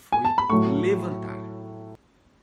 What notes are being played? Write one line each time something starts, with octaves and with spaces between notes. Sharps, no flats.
G#5
A5
B5
A2 F#3 A3 C#6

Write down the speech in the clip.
Foi levantar.